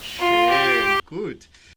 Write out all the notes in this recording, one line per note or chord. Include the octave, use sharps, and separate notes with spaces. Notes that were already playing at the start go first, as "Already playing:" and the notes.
F4
G4